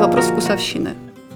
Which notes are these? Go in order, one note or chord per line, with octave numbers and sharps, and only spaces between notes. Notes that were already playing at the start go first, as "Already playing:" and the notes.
Already playing: A#2 F3 A#3 G#4 D#5
F#4 A#4
F#4